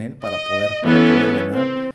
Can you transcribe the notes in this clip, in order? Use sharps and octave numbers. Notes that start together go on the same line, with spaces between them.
D#5
E3 B3 C#4 A4
C4